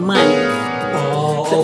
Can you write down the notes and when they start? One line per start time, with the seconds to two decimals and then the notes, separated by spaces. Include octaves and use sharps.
0.15 B3 G#4 A#4 C#5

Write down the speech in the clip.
money. oh,